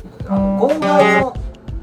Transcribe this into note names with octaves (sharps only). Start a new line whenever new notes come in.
G3
F#3 G3
G#3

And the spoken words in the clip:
あの号外の